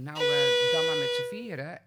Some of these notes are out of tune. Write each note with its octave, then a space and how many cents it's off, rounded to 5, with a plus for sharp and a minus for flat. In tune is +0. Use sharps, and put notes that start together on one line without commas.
B4 -20